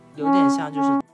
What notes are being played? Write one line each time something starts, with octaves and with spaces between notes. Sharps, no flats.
C#4
C#4